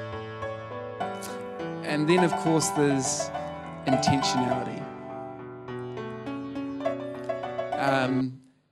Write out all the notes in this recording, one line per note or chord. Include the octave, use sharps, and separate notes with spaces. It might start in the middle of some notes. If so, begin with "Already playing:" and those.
Already playing: A2 D5
A2
A2 C#5
B3 D5
G3 D5 F#5
B3
E3
G3
B5
G3 F#5 A5
F#5 A5
G3 F#5 A5
G5 B5
E2 F#5 A5
E5 G5
D3 D5 F#5
C#5 E5
E2 D5 F#5
E2
F#5
D3 E5 G5
F#5 A5
G3 G5 B5
F#5 A5
B2 E5 G5
B2
B2
B2
B2
A3
C#4
C#4
D5
B2 C#5 E5
D5
B2 D5
C#5 E5
B2 D5 F#5
C#5 E5
D4 D5 F#5
C#5 E5
B2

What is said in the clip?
And then, of course, there's intentionality. Um,